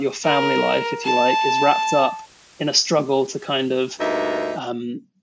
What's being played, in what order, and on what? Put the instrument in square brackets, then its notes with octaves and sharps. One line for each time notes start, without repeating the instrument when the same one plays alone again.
[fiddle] A#4
A5
[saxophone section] D2 G2 A#3 D#4 E5